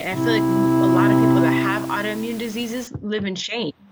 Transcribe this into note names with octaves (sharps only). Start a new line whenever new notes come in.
C3 E4